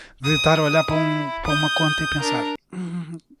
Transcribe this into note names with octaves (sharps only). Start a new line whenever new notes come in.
D#6
E4
D#6 G6
D4 A#4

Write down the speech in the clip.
De estar a olhar para, um, para uma conta e pensar: hum,